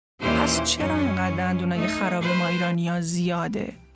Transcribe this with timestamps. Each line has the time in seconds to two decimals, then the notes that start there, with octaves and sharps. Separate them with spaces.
0.21 D#2 A#2 E3 C#4 G4 C5
0.77 F#2 C#4
1.75 A3 D#4
2.21 C#4 B4 C5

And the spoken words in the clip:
پس چرا اینقدر دندونای خراب ما ایرانیا زیاده؟